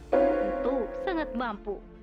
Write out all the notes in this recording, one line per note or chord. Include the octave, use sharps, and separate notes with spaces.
C4 C#4 D#4 F4 B4 C#5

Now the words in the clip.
Tentu sangat mampu